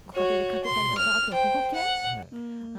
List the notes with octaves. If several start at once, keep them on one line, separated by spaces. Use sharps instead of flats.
F#4 C#5
C6
F6
C5 G5
F#5